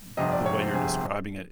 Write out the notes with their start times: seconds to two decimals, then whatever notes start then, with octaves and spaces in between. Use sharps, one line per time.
0.17 G1 F2 C3 D#5
0.32 D5
0.46 C#5
0.60 C5
0.74 G1 F2 C3 G#4